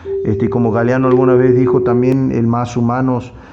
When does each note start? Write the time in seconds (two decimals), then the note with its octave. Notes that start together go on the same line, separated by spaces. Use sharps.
0.05 G4
1.03 F#4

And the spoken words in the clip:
Este, como Galeano alguna vez dijo, también el más humanos